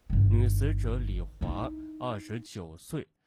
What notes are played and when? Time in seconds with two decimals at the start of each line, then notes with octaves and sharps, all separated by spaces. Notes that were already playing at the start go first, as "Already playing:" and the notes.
0.10 G1 D#3
1.41 D#4 E4